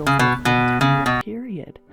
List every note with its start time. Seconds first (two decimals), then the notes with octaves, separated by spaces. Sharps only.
0.07 C#3
0.19 B2
0.45 B2
0.81 C#3
1.06 B2